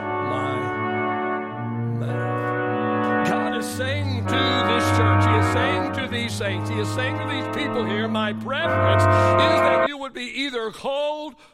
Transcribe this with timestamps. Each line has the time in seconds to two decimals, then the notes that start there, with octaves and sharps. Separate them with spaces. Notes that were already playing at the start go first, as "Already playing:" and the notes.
Already playing: G#2 D3 F#3 A3 D4 F#4
0.42 A2
1.51 A#2
2.05 B2 F#3 B3 D4 F#4
2.60 A2
3.68 G2
4.23 B2 F#3 A#3 D#4
4.78 G2
5.32 F#2
5.86 G#2
6.41 F3 A3 C4 D#4
7.50 A2
8.59 G2 A#2 F3 A3 C4 D#4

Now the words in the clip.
my mouth. God is saying to this church, He is saying to these saints, He is saying to these people here, my preference is that you would be either cold